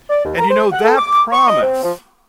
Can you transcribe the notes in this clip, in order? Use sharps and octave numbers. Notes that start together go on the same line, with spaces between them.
D5
D#2
A#5
C5
F#5
A4
D6
C#6
D#5
C4
F3